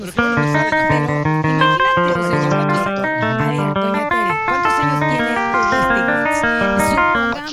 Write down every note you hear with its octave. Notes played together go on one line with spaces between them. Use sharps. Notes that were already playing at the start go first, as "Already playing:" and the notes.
A#3
D3
D#4
D#4
D3
D3
D#3
D#3
C5
C5
F3
F3
D3
G3
F4
G3
D#4
A3
D3
G3
G3
D4
F4
A4
F4
A4
D3
D#4
A#3
G4
F4
C4
A#3
D4
D#4
A#3
G3
D#4
F4
A#3